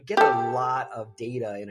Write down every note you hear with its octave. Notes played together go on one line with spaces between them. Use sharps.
G4 A4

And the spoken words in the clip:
get a lot of data in